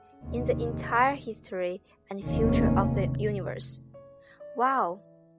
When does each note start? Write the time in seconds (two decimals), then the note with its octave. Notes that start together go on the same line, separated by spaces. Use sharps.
0.25 F1 D#2 D#3
2.23 F1 D#2 D#3 A#3 C#4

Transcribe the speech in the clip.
in the entire history and future of the universe. Wow!